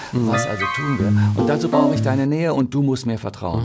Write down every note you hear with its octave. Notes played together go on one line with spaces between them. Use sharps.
D5 F5 D#6 A6 B6
C6 C#6 D#6 G6 B6 C#7
G#2
A#3 F4 G4 A4
C4 D4 C#5 D#5 E5 A#5
A2